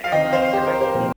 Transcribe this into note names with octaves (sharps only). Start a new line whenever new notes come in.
F5
D#3 C4 D#5 G5
C5 F5
G4 C5
A#4
G4 C5
A#2 F3 C4